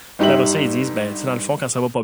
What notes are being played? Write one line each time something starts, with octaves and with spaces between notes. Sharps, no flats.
G1 D#4 G4 E5 F#7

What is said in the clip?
Puis après ça, ils disent, ben, tu sais, dans le fond, quand ça va pas